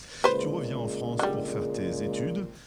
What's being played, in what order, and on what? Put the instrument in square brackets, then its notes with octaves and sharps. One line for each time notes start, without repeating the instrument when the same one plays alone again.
[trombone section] A#2 C#3 G#3 [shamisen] B4 C5
[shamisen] D3 G3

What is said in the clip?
Tu reviens en France pour faire tes études,